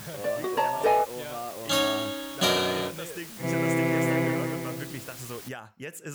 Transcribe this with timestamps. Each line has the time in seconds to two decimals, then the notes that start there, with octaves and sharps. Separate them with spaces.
0.24 D5
0.44 F#4
0.57 C#5 D#5 A5 A#5
0.83 A4 B4 D#5 G#5
1.70 C#4 D#4 C#5
2.41 F#2 B2 D4 A#4 D#5
3.41 C3 E3